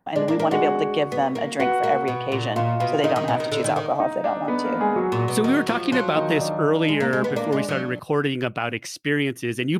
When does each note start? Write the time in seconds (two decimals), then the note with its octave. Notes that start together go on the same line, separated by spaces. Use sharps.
0.16 G#3 D4 D5
0.27 A#3 D4 D5
0.40 A#3
0.51 G#3 F#4 F#5
1.12 B3
1.35 A#3
1.59 B3 F#4 F#5
1.83 A#3
2.08 B2
2.32 A#2
2.51 D#5
2.56 A#2 F4 F5
2.80 B2 F4 F5
3.04 D#3 D#4 D#5
3.16 D#3
3.28 B2
3.40 D#3
3.52 D3
3.64 D#3
3.76 D#3
4.00 D#4 D#5
4.24 D4 D5
4.48 B3 B4
4.64 A#3 A#4
4.80 G#3 G#4
4.96 F#3 F#4
5.12 A#2
5.28 B2
5.44 D#3
5.68 F3
5.92 F3 F#3 F4
6.16 D#3 D#4
6.40 D4
6.89 G#3
7.00 A#3
7.13 G#3
7.24 B3
7.36 A#3 D4
7.52 G#3
7.69 F#3